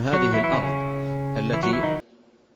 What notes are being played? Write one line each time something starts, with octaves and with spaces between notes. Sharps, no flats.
F#3 F#4
E3 E4
E3 E4
C#3 C#4
C#3 C#4
E3 E4
F#3 F#4
E3 E4
D#3 D#4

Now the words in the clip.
هذه الأرض؟ التي